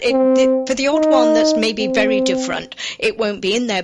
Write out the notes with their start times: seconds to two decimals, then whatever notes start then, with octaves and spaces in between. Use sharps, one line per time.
0.10 C4
0.93 D#4
1.79 C4